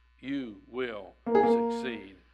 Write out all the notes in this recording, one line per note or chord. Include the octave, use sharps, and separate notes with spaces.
A#3
G#4
A#3